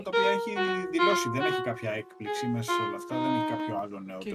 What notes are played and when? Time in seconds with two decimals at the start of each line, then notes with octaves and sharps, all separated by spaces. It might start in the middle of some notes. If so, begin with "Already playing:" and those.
0.13 A#4
0.56 F#4
0.99 F4
1.40 F#4
2.26 G#4
2.68 F4
3.10 D#4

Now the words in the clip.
τα οποία έχει δηλώσει, δεν έχει κάποια έκπληξη μέσα σε όλα αυτά, δεν έχει κάποιο άλλο Και νεότερο.